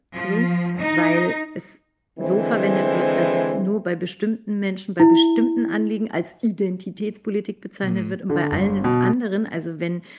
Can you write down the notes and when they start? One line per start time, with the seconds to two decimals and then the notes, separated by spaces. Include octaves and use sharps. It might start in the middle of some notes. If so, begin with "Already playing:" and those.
0.14 F3
0.79 D#4
2.19 D3 E3 G#3 C4 C5
5.00 E4
8.30 D3
8.52 G1
8.84 B2